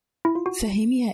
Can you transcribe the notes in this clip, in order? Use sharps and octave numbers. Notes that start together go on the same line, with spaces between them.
E4
F4
F#4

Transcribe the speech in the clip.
فهميها